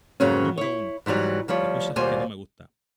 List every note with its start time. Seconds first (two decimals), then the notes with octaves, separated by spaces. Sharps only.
0.20 F2 G#2 C#3 F#3 A#3 C#4
0.58 E4 C#5
1.06 G#2 E3 F#3 G3 D#4
1.48 D2 F3 G3 C#5
1.96 D#2 B2 G3 F4 C5 G#5